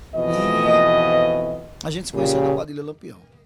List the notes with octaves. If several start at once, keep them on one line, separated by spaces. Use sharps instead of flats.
F2 B2 E3 F3 D#5
A#2 C#3 G4